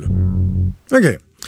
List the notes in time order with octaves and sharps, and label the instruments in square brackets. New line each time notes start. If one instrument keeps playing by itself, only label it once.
[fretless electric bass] F1 F#2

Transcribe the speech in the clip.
là. OK.